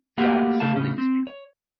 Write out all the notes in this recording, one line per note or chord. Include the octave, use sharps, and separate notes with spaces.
A3 A#3 F#4 G4 F5 F#5
C#3 A3 A4 F5 A5
A2 C#3 C#4
C4
C#5